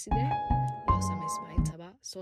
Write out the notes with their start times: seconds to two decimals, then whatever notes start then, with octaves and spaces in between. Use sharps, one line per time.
0.11 C3 G#5
0.31 G#5
0.50 C3 G#5
0.88 F#2 C6
1.58 D#3